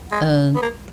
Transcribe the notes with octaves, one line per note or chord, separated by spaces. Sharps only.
G#3
B3
A#3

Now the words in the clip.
嗯、呃，